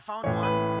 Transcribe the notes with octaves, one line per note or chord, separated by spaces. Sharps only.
A1 A2 E3 C#5
B4